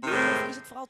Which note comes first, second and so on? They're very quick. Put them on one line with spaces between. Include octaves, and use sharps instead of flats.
C3 D#3 A2 C4 G#3